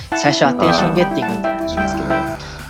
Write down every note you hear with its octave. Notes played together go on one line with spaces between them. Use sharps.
E4 F#5 A5
E4
B3
E4
G5
G3 F#5 A5
G3
G5 B5
E4
F#5 A5
G3
E4 E5 G5
E4
G3 E5 G5
E4
E4 E5 G5